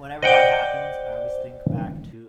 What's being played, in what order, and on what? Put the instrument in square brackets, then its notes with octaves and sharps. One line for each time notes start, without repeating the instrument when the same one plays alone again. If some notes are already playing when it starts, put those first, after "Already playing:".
[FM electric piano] C5 D5 [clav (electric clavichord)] D#5 F#5 G5